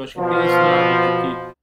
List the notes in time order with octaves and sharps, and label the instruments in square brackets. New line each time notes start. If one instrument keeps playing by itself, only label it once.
[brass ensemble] B2 F3